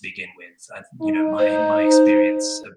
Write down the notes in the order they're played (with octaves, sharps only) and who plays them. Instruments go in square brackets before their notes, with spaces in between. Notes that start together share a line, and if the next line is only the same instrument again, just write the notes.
[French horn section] D#4
[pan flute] C5